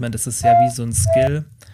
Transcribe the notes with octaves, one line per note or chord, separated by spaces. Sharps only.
F5
E5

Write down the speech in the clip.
man. Das ist ja wie so ein Skill.